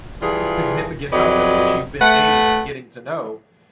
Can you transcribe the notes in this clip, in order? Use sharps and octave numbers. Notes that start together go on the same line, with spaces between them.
E3 F3 G3 F4 G#4
F2 F#3 G4 B4 D5 D#5
A3 B4 F#5